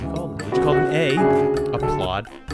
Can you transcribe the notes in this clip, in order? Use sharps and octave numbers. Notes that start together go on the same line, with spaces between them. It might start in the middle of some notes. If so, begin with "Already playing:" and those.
Already playing: D2 C#3 E3 G#3
C#3 F#3 B3 F#4
F#4
D2 C#3 F#3 A3 D4 G#4
D3 F#3 A4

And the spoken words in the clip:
you call them? Would you call them A, a plod